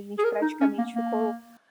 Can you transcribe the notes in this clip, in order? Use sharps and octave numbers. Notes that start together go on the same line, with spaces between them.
G#4
A#4
D#4
C#4
A#3
A#3